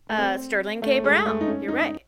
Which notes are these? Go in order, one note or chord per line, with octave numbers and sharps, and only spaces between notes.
A3
C4
A3
G#3
A3
D#4
C#4
D#4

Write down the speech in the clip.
Uh, Sterling K. Brown. You're right.